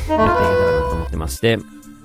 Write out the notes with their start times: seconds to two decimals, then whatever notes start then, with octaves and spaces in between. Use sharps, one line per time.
0.09 D#4
0.17 A3
0.26 F4
0.35 B4